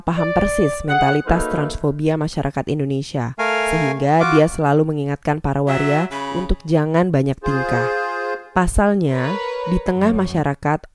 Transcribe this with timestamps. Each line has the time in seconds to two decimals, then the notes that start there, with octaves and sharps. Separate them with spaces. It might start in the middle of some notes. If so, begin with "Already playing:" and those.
0.18 D5
0.89 G#4 F#5
1.26 F#3 A3 A#3 D#4 B4
3.39 A3 A#4 F5 G#5
4.20 F4 F#4 D6
5.67 F#3 E5
6.11 C#3 B5
7.43 F4 G#4 C5
9.10 A#4 B4 C#5
9.96 F#2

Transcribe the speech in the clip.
paham persis mentalitas transfobia masyarakat Indonesia sehingga dia selalu mengingatkan para waria untuk jangan banyak tingkah. Pasalnya, di tengah masyarakat,